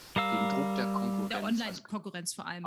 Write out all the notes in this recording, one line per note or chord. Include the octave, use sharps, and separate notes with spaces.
G3 A#4 F5 E6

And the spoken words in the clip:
Den Druck der Konkurrenz. Der Online-Konkurrenz vor allem.